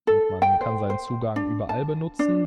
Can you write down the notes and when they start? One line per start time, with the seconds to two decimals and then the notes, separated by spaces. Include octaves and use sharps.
0.07 A4
0.42 G5
0.61 C5
0.90 C5
1.36 D4
1.69 A5
2.19 D4